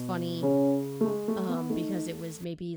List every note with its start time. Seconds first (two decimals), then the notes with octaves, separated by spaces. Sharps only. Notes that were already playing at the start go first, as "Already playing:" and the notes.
Already playing: B2
0.42 C#3 C#4
1.01 A3
1.06 G#3
1.28 A3
1.49 B3
1.70 A3 D#4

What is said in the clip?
funny um because it was maybe